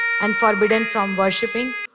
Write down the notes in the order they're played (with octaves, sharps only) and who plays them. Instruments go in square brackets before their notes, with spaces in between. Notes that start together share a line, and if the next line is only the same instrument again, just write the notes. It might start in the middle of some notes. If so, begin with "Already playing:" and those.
Already playing: [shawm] A#4
G#4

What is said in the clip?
and forbidden from worshipping